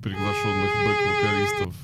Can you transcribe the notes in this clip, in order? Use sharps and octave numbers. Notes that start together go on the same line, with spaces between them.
G#4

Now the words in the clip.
приглашенных бэк-вокалистов